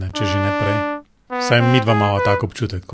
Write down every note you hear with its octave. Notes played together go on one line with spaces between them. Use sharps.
D4
B3
C4
G#4
B4